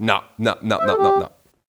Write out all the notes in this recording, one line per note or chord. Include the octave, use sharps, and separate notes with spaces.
E5
C5
A4
G4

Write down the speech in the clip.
No, no, no, no, no, no.